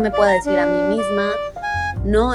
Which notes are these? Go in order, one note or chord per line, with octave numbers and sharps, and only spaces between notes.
D5
A#5
D4
D5
G#5